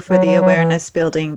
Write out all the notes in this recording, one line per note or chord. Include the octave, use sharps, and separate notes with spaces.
F#3
F#3
F#3
E3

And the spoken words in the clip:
for the awareness building?